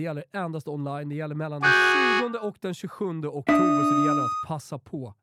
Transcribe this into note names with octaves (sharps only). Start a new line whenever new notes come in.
F#4 G#4 D6 F#6 G6
D4 E5 D#6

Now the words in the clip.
gäller endast online. Det gäller mellan den 20 och den 27 oktober så det gäller att passa på